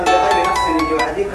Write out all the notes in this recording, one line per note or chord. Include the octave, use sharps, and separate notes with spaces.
F#4 A4 C#5 A5
A5
C#6
B5
C#6
B5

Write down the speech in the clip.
بغير نفس يعديك